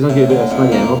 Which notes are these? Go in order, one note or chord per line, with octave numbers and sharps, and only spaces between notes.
A2
D3
F2
A#3